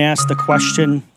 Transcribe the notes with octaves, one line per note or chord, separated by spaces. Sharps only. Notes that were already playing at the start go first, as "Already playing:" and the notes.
C#3 D#6
D#6
G#3 C#4 F6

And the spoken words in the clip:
asked the question,